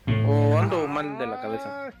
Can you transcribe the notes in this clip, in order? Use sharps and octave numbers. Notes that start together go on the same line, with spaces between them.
A2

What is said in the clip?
¿O ando mal de la cabeza?